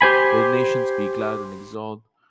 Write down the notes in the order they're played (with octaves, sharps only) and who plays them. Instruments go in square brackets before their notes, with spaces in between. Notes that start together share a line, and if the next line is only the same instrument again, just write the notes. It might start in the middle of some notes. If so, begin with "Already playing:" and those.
[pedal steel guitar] G4 C5 G#5 B5